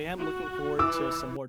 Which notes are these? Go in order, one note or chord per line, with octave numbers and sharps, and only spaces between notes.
F#4
E3 D6 E6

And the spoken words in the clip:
am looking forward to some more